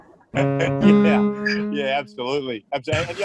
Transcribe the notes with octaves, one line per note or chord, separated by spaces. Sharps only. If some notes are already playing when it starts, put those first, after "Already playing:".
C#3
G#3
G#3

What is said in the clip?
yeah, yeah, absolutely, absolutely.